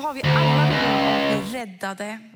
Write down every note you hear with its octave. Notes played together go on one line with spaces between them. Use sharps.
D2
C#2